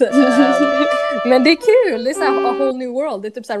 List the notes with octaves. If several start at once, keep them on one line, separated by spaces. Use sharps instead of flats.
D5 E5
B4
C#4 G4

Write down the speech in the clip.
Um, men det är kul, det är såhär a whole new world, det är typ såhär